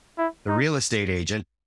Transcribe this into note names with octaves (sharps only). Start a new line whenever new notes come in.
E4
D#4